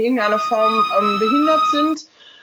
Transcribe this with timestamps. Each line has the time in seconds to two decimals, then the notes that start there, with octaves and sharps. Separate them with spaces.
0.20 D#6
0.60 D#6
1.02 E6
1.43 D#6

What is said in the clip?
irgendeiner Form ähm, behindert sind.